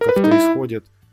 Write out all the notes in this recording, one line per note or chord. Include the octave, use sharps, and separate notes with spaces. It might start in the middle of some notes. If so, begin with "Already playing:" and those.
A#4
B4
G3
D#4
E4